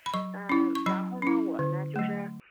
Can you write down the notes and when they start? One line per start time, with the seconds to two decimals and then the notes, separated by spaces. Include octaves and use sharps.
0.06 B5
0.14 F#3 C#6
0.49 C#4 E4
0.75 C#6
0.86 F#3 B5
1.22 C#4 E4
1.59 D3
1.96 F#3 A3